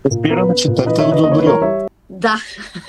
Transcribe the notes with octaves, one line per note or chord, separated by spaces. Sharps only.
A#2
B3 A#4
B4
B3
A#2
E3 B4 D#5
C#5 E5
E3
B4 D#5
A#3 D#5
C#5
B4
E3 A#4 C#5
G3 C#5 E5